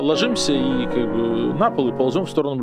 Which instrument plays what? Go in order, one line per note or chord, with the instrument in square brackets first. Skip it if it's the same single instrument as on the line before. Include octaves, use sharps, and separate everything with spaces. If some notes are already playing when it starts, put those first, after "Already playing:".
Already playing: [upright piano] D#5
D#3 F#3 C#4 C#5
F#2
D#3 F#3 C#4
A#4
F#2 B4
D#3 F#3 C#4 A#4
F#2
D#3 F#3 C#4
C#3
F#3 A#3
C#3 G#4
F#3 A#3